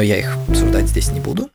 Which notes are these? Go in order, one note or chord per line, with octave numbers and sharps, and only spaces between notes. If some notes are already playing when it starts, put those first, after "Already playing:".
C3
G#1 E4
C#3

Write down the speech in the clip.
я их обсуждать здесь не буду,